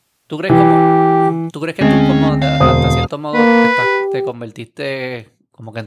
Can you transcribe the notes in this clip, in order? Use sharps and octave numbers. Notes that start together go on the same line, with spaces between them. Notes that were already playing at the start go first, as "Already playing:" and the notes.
E3 G4
D2 G#3 C4 C#4
F5
E1 C5 D#6
A#3 B4
G4